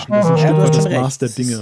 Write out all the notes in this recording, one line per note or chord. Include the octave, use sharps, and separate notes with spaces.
G#3
E3
D#3
D#3